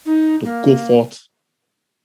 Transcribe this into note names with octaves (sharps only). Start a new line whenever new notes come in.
D#4
A#3